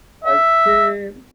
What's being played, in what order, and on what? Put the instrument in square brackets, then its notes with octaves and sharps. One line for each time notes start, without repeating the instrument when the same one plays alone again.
[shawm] E5